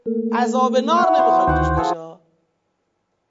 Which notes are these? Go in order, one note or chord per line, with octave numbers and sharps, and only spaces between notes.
A3 A#3
E4 F#4
B3 C5
D2 D#3 C5 F#5 G5 D6
F3 G#4 A4